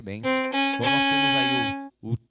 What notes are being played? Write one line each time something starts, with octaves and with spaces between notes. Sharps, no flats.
C4
C#4
C#4